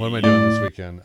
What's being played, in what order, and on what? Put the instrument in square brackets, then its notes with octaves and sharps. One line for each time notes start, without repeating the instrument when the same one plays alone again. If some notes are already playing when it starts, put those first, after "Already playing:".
[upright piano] A2 [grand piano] D5